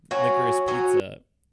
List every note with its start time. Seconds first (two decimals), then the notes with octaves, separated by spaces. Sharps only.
0.11 F#3 C#4 F#4
0.68 F#3 C#4 F#4